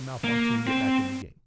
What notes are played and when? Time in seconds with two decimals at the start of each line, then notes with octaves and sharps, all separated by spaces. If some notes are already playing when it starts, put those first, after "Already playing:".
0.24 A#3
0.67 C4